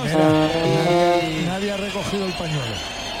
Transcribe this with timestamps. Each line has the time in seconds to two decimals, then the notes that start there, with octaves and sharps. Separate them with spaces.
0.14 D#3
0.49 E3
0.85 F3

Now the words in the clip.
primera. y, Nadie, nadie ha recogido el pañuelo.